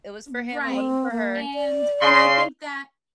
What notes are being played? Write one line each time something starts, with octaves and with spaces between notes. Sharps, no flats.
C4
A#3
D5
C#3 C6